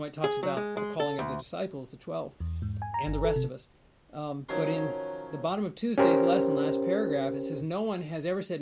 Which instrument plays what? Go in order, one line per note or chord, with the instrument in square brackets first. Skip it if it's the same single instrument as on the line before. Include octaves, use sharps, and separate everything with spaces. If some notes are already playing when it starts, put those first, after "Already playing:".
[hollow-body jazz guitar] G#4
F#3
G#3
G#3
A4
D2
[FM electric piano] E2
G#2
G#5
A#5
G1
A4
C3
[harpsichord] D#3 F3 F#3 C#4 A#4 C6
[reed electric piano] C#4 G4 A#4 C5